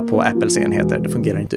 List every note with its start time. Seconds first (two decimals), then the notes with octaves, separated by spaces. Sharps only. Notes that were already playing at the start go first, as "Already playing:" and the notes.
Already playing: A#3
0.14 A#3
0.35 F3
0.55 G#3
0.76 E1
0.96 E1
1.17 D#3